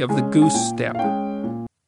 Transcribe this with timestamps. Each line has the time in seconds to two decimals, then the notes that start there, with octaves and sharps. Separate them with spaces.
0.09 G#3 C#4 G#5
0.42 G#5
0.54 A#2 G5
0.95 F5
0.99 G#3 C#4 G5
1.44 A#2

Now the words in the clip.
of the goose step.